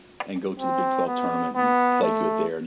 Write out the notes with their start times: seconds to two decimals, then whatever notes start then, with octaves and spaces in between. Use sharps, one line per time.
0.60 C4
1.07 B3
1.55 B3
2.02 A3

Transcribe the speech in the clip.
and go to the Big Twelve tournament and play good there, and